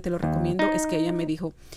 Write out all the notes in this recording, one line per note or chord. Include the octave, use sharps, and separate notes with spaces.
D#2
D#4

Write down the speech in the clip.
te lo recomiendo, es que ella me dijo,